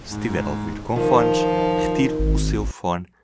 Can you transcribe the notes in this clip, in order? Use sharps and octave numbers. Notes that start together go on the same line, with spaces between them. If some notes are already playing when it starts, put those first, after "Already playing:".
G#2
D#3 F3
G#1